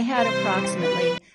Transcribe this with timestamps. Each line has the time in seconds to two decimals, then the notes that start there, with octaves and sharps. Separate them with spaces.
0.15 C3 E3 G3 C5
0.80 B4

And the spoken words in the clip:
had approximately